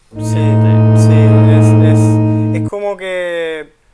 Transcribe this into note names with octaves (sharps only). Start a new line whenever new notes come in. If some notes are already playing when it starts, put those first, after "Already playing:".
A2 D#4